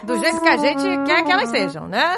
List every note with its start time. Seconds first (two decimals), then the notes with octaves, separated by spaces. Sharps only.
0.08 E4
0.23 E4
0.40 E4
0.57 D4
0.73 C#4
1.09 F4
1.17 E4
1.24 D4
1.32 C#4
1.40 A#3
1.57 C#4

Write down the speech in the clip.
Do jeito que a gente quer que elas sejam, né?